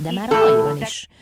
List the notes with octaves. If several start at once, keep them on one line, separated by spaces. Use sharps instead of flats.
A2 E3 A4